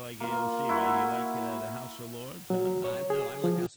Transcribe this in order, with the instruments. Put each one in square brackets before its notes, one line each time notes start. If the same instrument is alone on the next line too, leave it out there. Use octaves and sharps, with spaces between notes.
[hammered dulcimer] A#3 F4
E4 F#4
[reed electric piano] F#3
C#5
G#4
F3